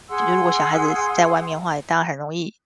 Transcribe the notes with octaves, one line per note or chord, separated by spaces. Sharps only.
G#4 F#5 C6 E6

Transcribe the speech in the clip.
就如果小孩子在外面的话，也当然很容易。